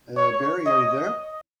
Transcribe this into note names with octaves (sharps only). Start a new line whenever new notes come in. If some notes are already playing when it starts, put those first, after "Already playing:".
C#5
D#5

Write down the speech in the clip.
Uh, Barry, are you there?